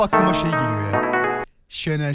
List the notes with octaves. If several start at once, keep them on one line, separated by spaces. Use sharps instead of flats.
D#3 A3 A4
D#4
B2 A3 D#4
E4
F#4
G#4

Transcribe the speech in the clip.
aklıma şey geliyor ya. Şener